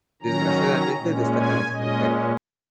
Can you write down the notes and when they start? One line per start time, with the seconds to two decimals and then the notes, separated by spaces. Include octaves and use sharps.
0.22 D#3 F#3 C#4 A#5
0.98 A#2 G#3 C#4
1.35 G#5
1.72 A#2 G#3 C#4 D#5